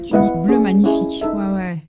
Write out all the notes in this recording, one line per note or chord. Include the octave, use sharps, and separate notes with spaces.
B3 E4 B4 D#5 F#5
C#4 G#4 C#5
C#4 E4 G#4 D#5
D#4 A4 E5